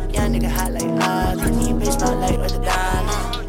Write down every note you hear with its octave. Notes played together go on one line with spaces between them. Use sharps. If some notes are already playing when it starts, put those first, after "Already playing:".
Already playing: F#4
A#2 A#3
B2 E3 A#3 E4
A#2 D#3 A#3 D#4
B3
C#4
C#4
D#3 G#3 B3